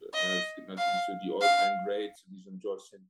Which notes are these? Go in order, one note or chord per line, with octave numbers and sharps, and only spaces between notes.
D#5
F5
F5